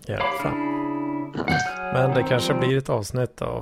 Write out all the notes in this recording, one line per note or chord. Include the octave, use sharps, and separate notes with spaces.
C#5 F5 B5 D6
C#3 D4 E4 G#4 F6
F#5 G6
F#3 G#4 C#5 F#5 F6
D#3 C4
D#3 F3 G3 C4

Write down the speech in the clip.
ja, fan. Men det kanske blir ett avsnitt då.